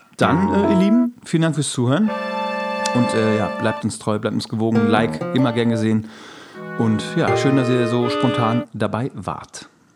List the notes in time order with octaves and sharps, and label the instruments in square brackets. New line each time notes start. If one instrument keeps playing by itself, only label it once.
[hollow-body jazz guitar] F#2
[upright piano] E4
[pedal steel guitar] G3 A3 [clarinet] C5 [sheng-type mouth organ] D5 [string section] A5
[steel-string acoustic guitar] A#3
D#2
F3
D4
[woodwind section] E3 G#3 F#4
[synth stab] A#2 G4 C7 [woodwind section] F4 A4 D#5
[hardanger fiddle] D4 [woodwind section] G#4 D#6